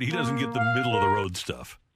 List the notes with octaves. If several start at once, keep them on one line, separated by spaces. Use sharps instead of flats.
A#3
F5
A#4